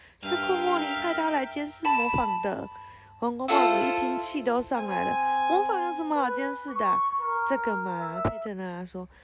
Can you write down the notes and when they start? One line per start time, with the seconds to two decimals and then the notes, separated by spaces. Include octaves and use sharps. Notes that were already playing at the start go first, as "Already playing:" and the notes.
0.23 G2 A#4 E5 F5 G5
1.85 A5 B5
3.48 E4 F4 A4 C5
4.77 C4 G#5
6.16 B4
6.70 C#6
7.21 A#4
8.00 E5